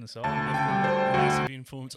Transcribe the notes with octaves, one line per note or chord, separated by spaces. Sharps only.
D2 A5
G5
G3
C5
D2 F#4